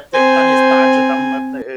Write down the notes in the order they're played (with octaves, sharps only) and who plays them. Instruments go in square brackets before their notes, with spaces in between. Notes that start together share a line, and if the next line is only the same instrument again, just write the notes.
[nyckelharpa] C4 G#5 [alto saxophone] C5